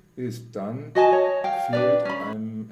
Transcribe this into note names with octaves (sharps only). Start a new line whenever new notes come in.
F#4 D#5 G#5 A5
C#5
F5 G5
D4 B4 D5
C#4 B5